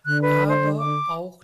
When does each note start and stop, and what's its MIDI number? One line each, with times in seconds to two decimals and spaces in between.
0.06 0.99 50
0.06 0.20 90
0.22 0.44 71
0.49 0.69 72
0.79 1.13 86